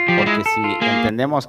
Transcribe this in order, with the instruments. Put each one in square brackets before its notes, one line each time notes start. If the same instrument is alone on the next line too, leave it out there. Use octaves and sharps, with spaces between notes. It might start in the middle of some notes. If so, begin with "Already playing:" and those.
Already playing: [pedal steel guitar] F4
[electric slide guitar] F3 [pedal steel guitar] G4
[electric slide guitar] G3
[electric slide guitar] G#3 [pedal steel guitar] E4
[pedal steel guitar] A4
F4
[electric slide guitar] A#3 [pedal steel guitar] G#4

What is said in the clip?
porque si entendemos